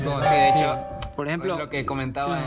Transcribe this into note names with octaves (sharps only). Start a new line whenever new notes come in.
C#5 D5 G5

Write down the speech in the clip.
no sí de Sí. Por ejemplo- es lo que comentaba Claro.